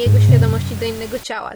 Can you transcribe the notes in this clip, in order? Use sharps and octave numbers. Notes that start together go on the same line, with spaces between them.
G#2
G#2
C3
F#2